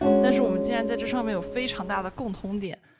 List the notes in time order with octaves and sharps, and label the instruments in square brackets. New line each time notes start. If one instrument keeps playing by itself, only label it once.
[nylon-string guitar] G#3 C#4 D4 F#4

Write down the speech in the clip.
但是我们竟然在这上面有非常大的共通点。